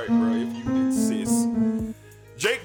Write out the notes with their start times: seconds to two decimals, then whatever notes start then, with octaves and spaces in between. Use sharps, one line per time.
0.08 A#3
0.67 C4
0.96 A3
1.25 A#3
1.54 A3